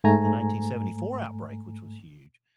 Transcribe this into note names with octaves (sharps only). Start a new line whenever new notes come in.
G#2 A3 G#5 A#5